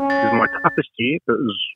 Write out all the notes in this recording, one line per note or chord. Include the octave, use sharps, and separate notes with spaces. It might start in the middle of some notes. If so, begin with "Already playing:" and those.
Already playing: C#4
A6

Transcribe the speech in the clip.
was my toughest year, but it was